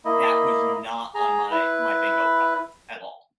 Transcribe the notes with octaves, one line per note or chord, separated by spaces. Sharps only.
A#3 E4 D#5
G#4 A#5
E4 B4